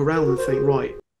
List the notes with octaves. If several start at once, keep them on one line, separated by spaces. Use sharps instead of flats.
A#4
F#4
C5
G#4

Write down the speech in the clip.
around and think, right,